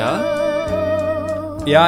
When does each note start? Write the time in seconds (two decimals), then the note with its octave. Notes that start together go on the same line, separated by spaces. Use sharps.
0.14 D5
0.70 D#5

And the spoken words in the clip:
ja. Ja,